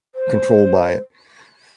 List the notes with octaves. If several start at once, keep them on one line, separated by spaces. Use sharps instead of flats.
C5